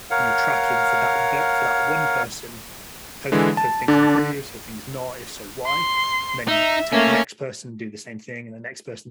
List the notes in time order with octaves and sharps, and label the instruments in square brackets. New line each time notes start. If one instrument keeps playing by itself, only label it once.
[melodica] A#4 C#5 F5 F#5
[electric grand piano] D3 E3 G#3
A5
[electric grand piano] D3 [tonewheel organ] D4
[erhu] C6
[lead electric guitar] D#4 [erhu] E5
[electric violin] A3 A#3 [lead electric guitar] C#4 [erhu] E5